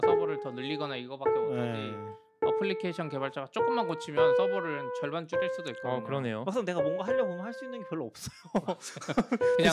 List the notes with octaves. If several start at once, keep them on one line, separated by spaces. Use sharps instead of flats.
A4
G#4
A4
A4
A#4
B4
C5
C#5
C5
B4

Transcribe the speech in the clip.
서버를 더 늘리거나 이거밖에 못하지. 네. 어플리케이션 개발자가 조금만 고치면 서버를 절반 줄일 수도 있거든요. 어 그러네요. 막상 내가 뭔가 하려고 하면 할수 있는 게 별로 없어요. 그냥,